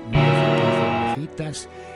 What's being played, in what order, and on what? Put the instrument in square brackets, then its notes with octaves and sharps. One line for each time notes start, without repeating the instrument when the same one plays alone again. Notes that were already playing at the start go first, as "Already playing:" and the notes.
[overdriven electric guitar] A#2 E4 [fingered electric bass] D3 [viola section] D#3 E5 A#5 [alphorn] F#3